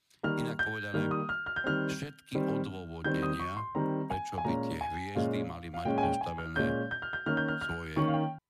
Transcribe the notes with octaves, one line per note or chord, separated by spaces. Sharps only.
D#3 G3 A#3 F6
G6
D#3 G3 A#3 F6
D#6
F6
F6
G6
D#3 G3 C4 F6
D#3 G3 C4
D#3 G3 C4 G6
D#6
C#6
C6
D#3 G3 C4 A#5
G#5
G#5
A#2 G#3 C#4 A#5
G#5
A#2 G#3 C#4 F5
F5
A#2 G#3 C#4 G5
G#5
G5
G#5
F6
A#2 G#3 C#4 G6
G6
F6
G6
D#3 A#3 C#4 F6
G6
F6
F6
D#3 A#3 C#4 C#6
F5
G5